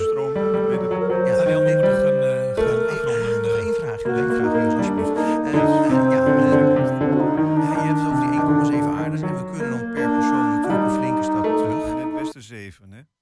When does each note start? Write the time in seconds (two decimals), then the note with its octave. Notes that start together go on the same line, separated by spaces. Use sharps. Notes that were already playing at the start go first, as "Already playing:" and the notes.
Already playing: A3 A4
0.35 G3
0.54 G3
0.72 F#3
0.91 F#3
1.00 A#4
1.09 F#3 C5
1.46 D#3
1.83 G3
2.57 A3 A#4
4.05 A#3 F#4
4.30 A#3
4.42 D#4
4.54 A#3
4.79 G3 D4
4.98 A3
5.04 D4
5.15 A#3 D#4
5.53 D3 D#4
5.89 C3 C4
6.26 D3
6.52 D3
6.76 C3
7.01 D3 C4
7.12 F#4
7.20 D#4
7.37 D#3 D#4
7.56 D4
7.70 D#4
7.74 D#3 D4
8.11 C3
8.37 D#3
8.48 D3
8.73 D3
8.98 D#3
9.23 F#3
9.60 A#3
9.97 A#3 D4
10.64 F#4
10.70 G3 D#4
11.44 A3
12.10 D#4